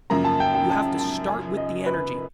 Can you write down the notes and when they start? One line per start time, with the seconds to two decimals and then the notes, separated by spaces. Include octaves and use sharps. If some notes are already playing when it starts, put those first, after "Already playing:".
0.10 F#2 C#3 F3 A#3 A#5
0.25 A5
0.40 G5
0.55 G5
0.70 A5
0.99 A5
1.27 G#5
1.57 D#5
1.86 B4